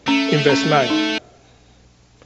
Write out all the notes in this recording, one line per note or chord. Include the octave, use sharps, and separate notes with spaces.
A3 C#4
C#4
D#4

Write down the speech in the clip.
in verse 9.